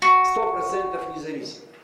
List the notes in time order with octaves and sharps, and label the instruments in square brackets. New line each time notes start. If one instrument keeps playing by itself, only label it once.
[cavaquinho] F#4